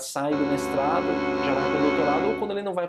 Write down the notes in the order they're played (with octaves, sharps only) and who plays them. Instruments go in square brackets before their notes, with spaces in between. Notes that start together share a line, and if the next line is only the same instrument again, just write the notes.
[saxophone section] D2 G2 C#4 F#4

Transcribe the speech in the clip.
sai do mestrado, já vai para o doutorado, ou quando ele não vai